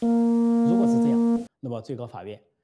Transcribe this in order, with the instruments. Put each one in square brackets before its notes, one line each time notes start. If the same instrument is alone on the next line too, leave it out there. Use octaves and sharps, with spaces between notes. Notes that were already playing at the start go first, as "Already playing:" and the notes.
[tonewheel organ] A#3